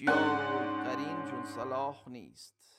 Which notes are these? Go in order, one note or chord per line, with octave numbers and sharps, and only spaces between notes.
G#2 C#4 D4 F#5 F#6